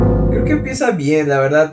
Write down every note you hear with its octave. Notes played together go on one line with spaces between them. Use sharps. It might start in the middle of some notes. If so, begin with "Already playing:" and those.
Already playing: G#1 F#2 F3 B3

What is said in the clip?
Creo que empieza bien, la verdad.